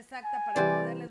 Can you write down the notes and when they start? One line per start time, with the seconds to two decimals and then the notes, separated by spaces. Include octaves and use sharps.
0.25 G#5
0.56 C3 E3 G3 C5 D5 C6